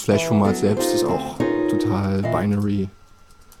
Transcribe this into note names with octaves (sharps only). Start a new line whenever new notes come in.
E3 B4
F#3 B3 A4
D#4 F4 G4 C5
D2 C4
D#4 F4 G#4 A#4 B4 C#5
A#2 E3 D#5 F5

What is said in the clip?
Flash-Format selbst ist auch total binary.